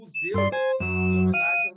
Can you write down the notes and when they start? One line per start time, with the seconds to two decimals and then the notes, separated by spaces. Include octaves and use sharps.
0.15 E7
0.34 G2 D5 C6
0.52 C5 G#5
0.80 F#2 F#3 E7
1.34 F5 D#7